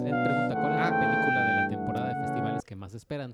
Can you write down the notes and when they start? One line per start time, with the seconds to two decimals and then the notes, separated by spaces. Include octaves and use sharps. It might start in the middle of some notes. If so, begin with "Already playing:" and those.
Already playing: B2 F#3 B3 D4
0.11 F5
0.51 D#2 C#3 E3 A3 C4 F#5
0.91 G5
1.31 G2 E3 A3
1.72 F#5
2.12 C#3 E3 A3 C#4